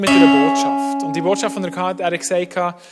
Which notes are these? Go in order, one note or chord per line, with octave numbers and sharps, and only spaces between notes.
C#4 E5